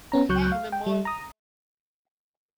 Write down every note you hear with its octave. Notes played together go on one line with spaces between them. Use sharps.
B3 C#4 A#5
C#2 F#3 C#6 F#6 G6
F5
G5
G3
A#5 D#6